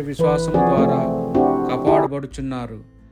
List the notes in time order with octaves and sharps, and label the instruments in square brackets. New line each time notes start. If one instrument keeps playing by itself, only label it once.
[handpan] E3 B4
F3 C4 F#4 G#4 D5
C3 A3 C4
C4 D4 E4 F#4 G4
D#4 E4 G4 G#4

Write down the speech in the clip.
విశ్వాసము ద్వారా కాపాడబడుచున్నారు.